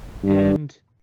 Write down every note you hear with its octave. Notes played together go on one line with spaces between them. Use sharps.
G2